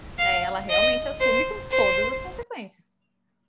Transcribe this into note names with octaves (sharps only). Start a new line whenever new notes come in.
F5
D#5
C5
C5